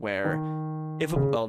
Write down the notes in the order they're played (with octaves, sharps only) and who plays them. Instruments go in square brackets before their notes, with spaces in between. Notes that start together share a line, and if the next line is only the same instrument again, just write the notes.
[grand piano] D#3
C#3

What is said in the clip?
where, if a, I'll